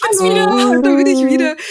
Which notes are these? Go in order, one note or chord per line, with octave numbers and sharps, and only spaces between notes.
F#3
B3
C#4
C4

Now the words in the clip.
bin's Hallo, wieder. Da bin ich wieder.